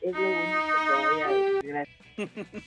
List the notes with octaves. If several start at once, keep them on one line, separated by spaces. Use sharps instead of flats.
D#4
G4